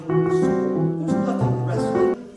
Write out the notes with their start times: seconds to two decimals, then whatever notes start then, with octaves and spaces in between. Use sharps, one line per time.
0.09 E3 F#4
0.26 F#4
0.42 G3 C4
0.75 E3
1.08 G3 C4
1.41 B2
1.73 A3 C4
1.95 F#4